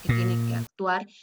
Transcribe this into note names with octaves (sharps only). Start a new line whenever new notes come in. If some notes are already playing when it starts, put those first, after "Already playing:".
A#2